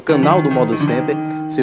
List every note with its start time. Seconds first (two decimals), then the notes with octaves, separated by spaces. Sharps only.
0.09 D#3
0.23 E3
0.30 D#3
0.51 D#3
0.72 D#3
0.80 D3
0.88 D#3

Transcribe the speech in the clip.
canal do Moda Center, você